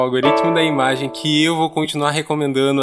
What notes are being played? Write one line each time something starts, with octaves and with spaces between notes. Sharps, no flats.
E4 A4 C#5 D5